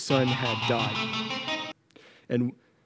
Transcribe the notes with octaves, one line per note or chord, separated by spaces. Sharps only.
A#2
C3
A2
A#2
C3
A3
A3
C4
D#4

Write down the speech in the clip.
son had died. And